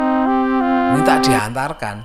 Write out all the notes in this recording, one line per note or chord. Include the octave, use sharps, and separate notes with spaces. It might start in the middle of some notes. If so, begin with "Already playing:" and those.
Already playing: C4 D#4
G4
F4
G4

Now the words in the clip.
Minta diantarkan